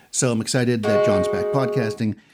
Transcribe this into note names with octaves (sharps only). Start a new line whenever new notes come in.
G#3 D#4 F#4